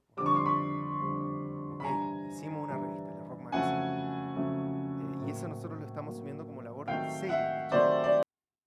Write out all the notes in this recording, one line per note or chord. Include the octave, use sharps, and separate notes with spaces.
F2 D3 G3 D6
C#6
C6 D6
B5 C#6
F2 D3 G3
B5
G2 E3 G3 G#5 A#5
G2 E3 G3
F2 C#3 F#3 A3 F#5 G#5
F2 C#3 F#3 A3
A2 F#3 A#3
A2 F#3 A#3
C3 D#3 F#3 A3 F5 G5
E5 F#5
C3 D#3 F#3 A3 C5 D5
D5